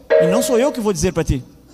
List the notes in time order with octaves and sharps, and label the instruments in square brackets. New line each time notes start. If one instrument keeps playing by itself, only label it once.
[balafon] A#4 B4 C#5 D#5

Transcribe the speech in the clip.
E não sou eu que vou dizer para ti.